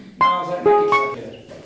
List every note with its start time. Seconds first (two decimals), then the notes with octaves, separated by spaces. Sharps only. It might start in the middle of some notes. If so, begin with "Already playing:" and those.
0.21 C6
0.66 G#4
0.92 C#6